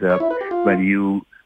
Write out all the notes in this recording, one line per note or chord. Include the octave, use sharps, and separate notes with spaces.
C#5
E4
B4
G4
F4